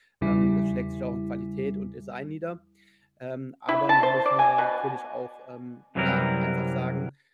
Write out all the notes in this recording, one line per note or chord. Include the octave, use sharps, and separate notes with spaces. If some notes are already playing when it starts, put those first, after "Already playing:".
E2 C#3 G3 E4
E4
A5
C5
D5
G#5
B2
F#2 C3 E3 F#3 G3 A#4